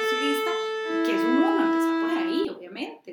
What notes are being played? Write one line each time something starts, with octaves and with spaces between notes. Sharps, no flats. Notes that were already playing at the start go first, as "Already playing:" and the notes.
Already playing: A4
E4